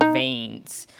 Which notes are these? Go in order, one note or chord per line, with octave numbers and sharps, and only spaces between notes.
D#4